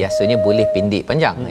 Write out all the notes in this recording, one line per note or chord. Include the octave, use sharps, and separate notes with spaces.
D#5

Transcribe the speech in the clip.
biasanya boleh pendek panjang hmm.